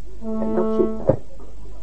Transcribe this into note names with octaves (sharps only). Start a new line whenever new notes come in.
A3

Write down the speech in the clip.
En dat zoekt hij.